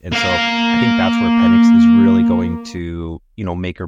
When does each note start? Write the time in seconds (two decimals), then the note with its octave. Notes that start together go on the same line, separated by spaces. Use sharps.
0.13 A#3 F5